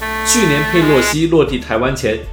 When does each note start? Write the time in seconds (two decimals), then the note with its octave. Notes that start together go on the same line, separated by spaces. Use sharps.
0.02 A3
0.81 G#3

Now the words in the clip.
：“去年佩洛西落地台湾前